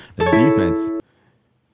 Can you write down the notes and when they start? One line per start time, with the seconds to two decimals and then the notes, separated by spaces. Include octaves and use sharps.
0.20 A4
0.26 C#5
0.32 E4